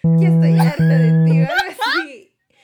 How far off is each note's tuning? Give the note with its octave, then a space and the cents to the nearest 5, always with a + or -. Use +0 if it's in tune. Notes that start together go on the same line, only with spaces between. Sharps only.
E3 -5
E3 -35